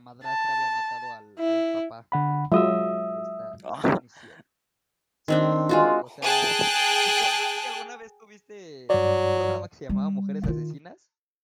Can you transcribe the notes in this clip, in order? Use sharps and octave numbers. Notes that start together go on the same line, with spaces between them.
A5
E4
D3 F#5 B5
F#3 G#3 F4 E5 D#6 E6
D#3 C4 D4
G#3 F4 F#4
G#4 G5 A5 F#6
G2 F#3 D5
G3
D#3 F4